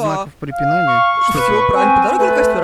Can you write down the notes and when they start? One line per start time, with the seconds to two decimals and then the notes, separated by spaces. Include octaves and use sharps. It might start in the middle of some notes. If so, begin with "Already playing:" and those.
0.53 F5
0.87 C#6
1.37 B4
1.75 C4 G#5
2.19 A3 B4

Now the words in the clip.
знаков препинания. Что Все правильно. По дороге на костер.